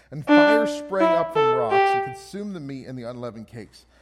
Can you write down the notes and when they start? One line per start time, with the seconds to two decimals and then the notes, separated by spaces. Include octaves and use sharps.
0.28 D4
1.00 E4
1.35 A4
1.71 G4